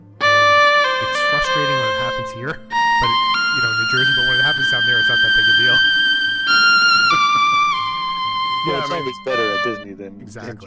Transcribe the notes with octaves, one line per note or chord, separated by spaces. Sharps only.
D5
C5
D5
C5
A#5
C6
F6
G6
G6
F6
D6
C6
D5